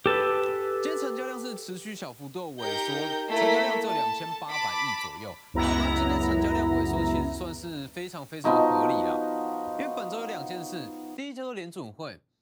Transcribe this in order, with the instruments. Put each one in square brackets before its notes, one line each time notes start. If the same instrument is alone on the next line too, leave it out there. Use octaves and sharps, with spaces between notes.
[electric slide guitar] G4 A4 B4
[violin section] D#4 G4 A#4 G5 A#5 G6
A3 A#3 E4 A#4 B6
A4 A5
A5 B5 D6
[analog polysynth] C#2 F#2 B3 E4 A#5
[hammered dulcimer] F3 B3 D#4 F#4